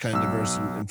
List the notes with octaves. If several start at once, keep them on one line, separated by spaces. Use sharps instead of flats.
B1 E6